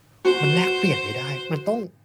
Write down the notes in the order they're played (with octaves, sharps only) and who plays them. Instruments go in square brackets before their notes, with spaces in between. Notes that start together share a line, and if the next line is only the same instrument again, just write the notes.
[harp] F#4 [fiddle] C5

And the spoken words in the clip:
มันแลกเปลี่ยนไม่ได้ มันต้อง